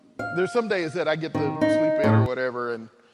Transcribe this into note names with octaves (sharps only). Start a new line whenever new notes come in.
F5
D#3
D#4
A2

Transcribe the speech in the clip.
there's some days that I get to sleep in or whatever, and